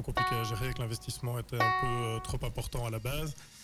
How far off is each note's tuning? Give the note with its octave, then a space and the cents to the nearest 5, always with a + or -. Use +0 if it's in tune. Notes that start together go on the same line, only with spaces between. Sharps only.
F#4 +5
F#4 +10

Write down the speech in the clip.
compliqué à gérer, que l'investissement était un peu euh, trop important à la base.